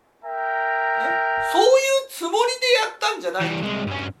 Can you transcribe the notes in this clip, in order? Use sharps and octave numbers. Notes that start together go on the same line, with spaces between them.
A#4 E5 G5 A#5
E3 G3
C2 G#3
G2 C#4